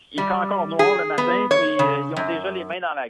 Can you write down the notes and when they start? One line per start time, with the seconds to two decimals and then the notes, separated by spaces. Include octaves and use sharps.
0.18 G3
0.79 G#4
1.18 B3
1.51 C#5
1.79 C#3
2.16 F#2